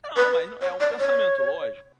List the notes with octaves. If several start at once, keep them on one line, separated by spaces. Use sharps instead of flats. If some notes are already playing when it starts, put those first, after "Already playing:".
B4
C#5
D5
C#5